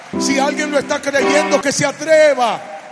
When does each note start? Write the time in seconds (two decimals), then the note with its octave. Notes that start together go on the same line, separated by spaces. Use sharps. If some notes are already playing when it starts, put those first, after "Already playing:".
0.13 G3 C4 E4
1.21 G3 D#4 F#4